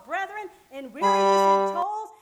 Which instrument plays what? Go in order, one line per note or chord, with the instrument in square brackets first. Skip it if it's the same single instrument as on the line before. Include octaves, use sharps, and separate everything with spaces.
[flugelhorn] G3 [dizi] B5